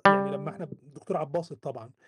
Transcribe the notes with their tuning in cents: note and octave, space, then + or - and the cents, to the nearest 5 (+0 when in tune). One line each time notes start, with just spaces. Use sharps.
G3 +10